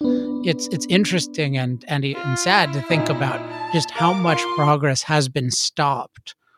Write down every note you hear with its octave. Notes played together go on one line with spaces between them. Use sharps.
B3 D4
F4
E4
A#2 D#4
A5
A#4 F5 D6
F4 C6